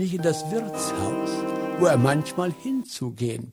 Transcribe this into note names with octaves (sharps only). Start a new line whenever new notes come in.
D#3 G5
G2 E3 C4 D#5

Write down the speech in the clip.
ich in das Wirtshaus, wo er manchmal hinzugehen